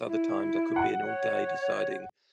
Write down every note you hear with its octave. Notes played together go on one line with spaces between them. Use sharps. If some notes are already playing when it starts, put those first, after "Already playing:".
E4
F#5
C#5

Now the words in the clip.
Other times I could be in all day deciding,